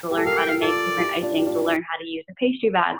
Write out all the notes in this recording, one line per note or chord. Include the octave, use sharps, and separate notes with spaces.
G4
A4
G4 A#4 F5
G5
F5
F4 A4 D5
E4 G4
D4 F4
G4
D4 F4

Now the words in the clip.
We'll learn how to make different icings. We'll learn how to use a pastry bag.